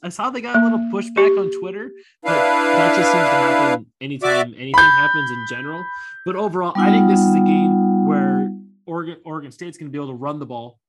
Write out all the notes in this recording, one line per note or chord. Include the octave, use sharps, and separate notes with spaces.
A#3
G4
D4 E4 B4 F5
F#4 D5 E5 D6
B5 G6
G3 B3 D#4 F4 F#5